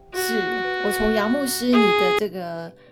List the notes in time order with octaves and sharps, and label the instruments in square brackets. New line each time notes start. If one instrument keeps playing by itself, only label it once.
[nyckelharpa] F#4
G#4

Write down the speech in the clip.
是我从杨牧师你的这个。